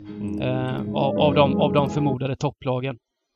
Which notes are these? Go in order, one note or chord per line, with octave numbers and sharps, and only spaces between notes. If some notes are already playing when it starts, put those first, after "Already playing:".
Already playing: G#2
G#3
G#2
G#3
A2
E3 G#3
A2
E3 G#3 D5
F#2 B4
E3 G#3
F#2
E3 G#3
E2 G#4
G#4
D3 G#3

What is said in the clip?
Mm. Eh, av, av, de, av de förmodade topplagen.